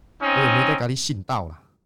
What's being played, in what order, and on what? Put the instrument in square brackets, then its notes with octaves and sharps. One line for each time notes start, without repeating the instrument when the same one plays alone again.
[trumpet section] C4 C#4 D#4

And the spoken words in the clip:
对不对？没在咖喱信到啦，